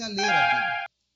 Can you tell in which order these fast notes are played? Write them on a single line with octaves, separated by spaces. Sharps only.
G5 G#5 F5